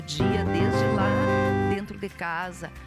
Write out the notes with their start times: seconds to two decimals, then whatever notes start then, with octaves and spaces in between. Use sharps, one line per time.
0.20 G2 B2 G4
0.34 F2
0.46 G2 G4
0.59 G2 B2
0.73 G#2 C3 C5
0.92 G#2
0.99 G2 B2 C5
1.26 G4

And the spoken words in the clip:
dia, desde lá dentro de casa